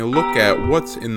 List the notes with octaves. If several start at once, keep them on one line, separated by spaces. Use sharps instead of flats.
B3 G4 A#5 E6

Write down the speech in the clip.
a look at what's in